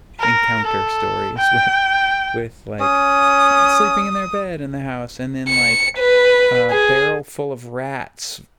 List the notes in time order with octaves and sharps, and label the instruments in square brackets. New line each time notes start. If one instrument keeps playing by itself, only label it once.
[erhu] A#4
A4
G5
[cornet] C#4 [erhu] D#6
[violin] C#7
B4
G#4